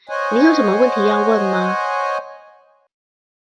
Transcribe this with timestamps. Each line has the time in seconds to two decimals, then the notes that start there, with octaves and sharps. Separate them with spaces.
0.09 C5 C#5 D#5 F#5 G#5